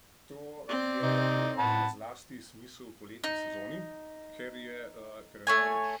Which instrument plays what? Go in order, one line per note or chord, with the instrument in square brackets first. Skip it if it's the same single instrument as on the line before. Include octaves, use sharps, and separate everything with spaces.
[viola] C4 [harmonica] D5
[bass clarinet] C3 [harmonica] D#4 D5
[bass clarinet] A2 [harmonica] F#5 A5 B5
[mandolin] D#4
A3 C#5 G#5